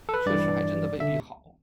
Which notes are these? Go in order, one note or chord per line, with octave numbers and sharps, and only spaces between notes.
A4
B4
G2 E3 D5
D3 E5